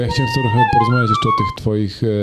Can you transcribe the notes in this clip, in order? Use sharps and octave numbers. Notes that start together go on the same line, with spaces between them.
A#5
A5
G#5
C6
F6
E6
D6
C#6
C6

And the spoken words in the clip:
ja chciałem trochę porozmawiać jeszcze o tych Twoich